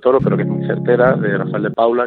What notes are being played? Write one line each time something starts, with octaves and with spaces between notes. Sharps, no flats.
C#3 F3 G#3 C#4
D#3 F#3 A#3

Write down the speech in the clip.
toro, pero que es muy certera, de Rafael de Paula,